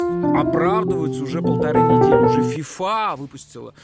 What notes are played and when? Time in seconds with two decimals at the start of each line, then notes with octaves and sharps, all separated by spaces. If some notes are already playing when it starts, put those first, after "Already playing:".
Already playing: F4
0.09 F3
0.23 C3 D4
0.34 D#4
0.39 C3 E4
0.54 F3 F4
0.65 F3 F#4
0.84 C3 G4
0.99 C3
1.14 C3
1.29 F3
1.44 B2 A4
1.59 B2 A#4
1.74 B2 A4
1.90 B2 A4
2.01 B2 G4
2.12 A#4
2.19 B2 A4
2.35 B2